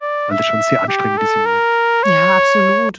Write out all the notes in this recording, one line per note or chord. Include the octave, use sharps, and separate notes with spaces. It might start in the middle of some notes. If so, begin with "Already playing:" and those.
Already playing: D5
E5
G4
A4
A#4
C#5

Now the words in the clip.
weil das schon sehr anstrengend ist im Moment. Ja, absolut.